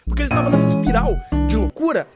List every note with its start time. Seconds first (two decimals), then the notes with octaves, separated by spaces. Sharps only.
0.07 A#1
0.31 A#1 A#2 D#7
0.53 E3 G#3 C#4
0.87 F1 F#5
1.32 C2 D#3 D4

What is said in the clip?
Porque eles estavam nessa espiral de loucura